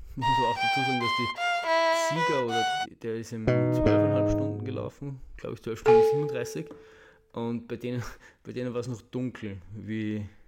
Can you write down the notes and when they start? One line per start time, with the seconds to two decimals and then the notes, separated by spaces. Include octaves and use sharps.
0.23 A#5
0.58 G5
1.02 C6
1.38 F5
1.67 E4
2.18 B4
2.50 F#5
3.47 B2 E3 D#4
3.86 G#2
5.86 A4 G#5